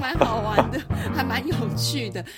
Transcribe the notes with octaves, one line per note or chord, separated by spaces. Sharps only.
F#1 E2 G#2
E2 G#2 C#3
F#2 A#3
A#2 D#3 A3
A#2